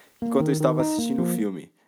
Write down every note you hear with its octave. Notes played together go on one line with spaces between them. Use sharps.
A#3
D#3
D#3
D#4
A#3
F3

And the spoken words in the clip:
enquanto eu estava assistindo o filme.